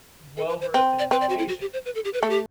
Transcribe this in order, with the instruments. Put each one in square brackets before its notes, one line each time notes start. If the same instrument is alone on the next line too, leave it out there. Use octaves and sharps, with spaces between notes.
[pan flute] A4
B4
C5
[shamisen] C4 [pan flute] B4
[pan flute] D5
[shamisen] C4 [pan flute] B4
[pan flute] D5
F#4
E4
F#4
G4
C5
B4
A4
G4
B4
[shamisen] A3 [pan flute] A4
[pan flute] G4